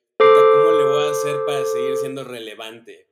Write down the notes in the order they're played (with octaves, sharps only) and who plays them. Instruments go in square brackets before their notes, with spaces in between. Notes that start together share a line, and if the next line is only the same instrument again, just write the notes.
[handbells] A4 C5 D6 C7